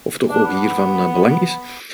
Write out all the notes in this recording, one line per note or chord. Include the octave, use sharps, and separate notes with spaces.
D4
B3